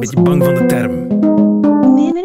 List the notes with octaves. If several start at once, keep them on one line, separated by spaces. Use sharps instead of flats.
F3
C5
B3
G#3
D#4
G#3
D4
C4